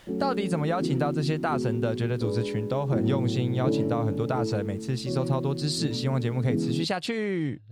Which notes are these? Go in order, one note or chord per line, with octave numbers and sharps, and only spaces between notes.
F#3 A3 C#4
C#3 E3 B3 F#4
G#3 B3 F#4
G#3 D4 G#4 B4
A2 F#3 B3
D3 A3 C#4 E4
A3 E4 A4
E3 B3 F#4 C#5
B2 A3 D4
C#3 E3 G#3 B3